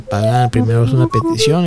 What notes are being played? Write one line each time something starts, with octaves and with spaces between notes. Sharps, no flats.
C5
E5
F#5
B3
A#4
C4
E4
C#6
E4
A4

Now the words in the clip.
paga, primero es una petición